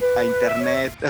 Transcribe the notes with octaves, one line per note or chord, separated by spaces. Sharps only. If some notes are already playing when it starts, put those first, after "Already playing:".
Already playing: B4
E5
C#5
E5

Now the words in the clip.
internet